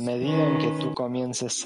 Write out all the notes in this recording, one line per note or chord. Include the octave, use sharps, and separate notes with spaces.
D#3 C#4 B4